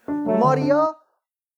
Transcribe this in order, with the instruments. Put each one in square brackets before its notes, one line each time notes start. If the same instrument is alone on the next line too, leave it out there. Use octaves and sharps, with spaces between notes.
[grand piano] D4
[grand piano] F#3 [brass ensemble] A3
[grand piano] D3
D4